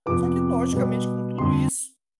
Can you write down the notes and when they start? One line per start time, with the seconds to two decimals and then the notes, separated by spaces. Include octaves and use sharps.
0.06 F2 C3 F3 B3 D6
0.72 B2 G3 B3
1.38 F2 D3 G3 C6